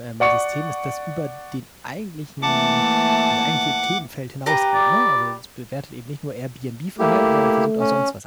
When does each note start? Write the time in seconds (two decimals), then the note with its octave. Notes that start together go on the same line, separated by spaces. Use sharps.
0.20 D5 F#5 C#6 C#7
2.42 E3 A3 A#3 F#5 A5 D6
4.46 G4 B4 A#5
4.74 D5
6.99 A3 A#3 E4 G4
7.80 C#4